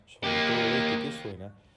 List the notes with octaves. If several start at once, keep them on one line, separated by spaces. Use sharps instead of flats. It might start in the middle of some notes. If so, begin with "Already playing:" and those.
A#3 G4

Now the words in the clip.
sobre todo este que suena,